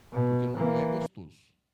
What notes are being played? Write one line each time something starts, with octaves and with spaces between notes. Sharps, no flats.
B2
E3 A#3